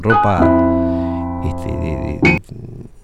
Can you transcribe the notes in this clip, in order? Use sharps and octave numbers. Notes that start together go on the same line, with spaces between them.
G#5 D#6 F#6
F2 E4
D#2 F3 C#7 D#7